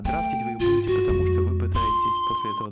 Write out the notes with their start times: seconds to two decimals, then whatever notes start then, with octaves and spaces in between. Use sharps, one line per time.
0.05 A3 G5
0.59 G#2 A3 F4
0.87 G2 F#4
1.09 F2 G#3
1.75 D4 F4 C6